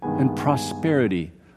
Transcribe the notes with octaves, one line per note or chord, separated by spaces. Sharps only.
G2 D#3 G#3 B3 G#5
G#5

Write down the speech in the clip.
and prosperity